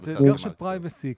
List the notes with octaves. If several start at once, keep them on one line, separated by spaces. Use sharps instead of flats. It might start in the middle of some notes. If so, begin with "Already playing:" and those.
C#3